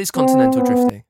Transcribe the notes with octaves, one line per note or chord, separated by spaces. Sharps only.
C4
B3